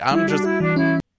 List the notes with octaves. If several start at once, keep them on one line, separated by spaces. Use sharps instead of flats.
G3 E4
D4 F#4
E4 F#4
E3 D4
C#4 E4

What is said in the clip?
I'm just